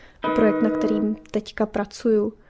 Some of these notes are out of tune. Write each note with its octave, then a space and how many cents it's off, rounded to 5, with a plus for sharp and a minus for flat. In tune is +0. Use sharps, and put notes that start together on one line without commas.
D#3 +0 B4 +0 D#5 +35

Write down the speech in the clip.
projekt, na kterým teďka pracuju